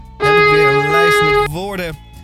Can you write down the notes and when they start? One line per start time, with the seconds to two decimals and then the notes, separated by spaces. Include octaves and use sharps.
0.22 G#4
0.91 G#4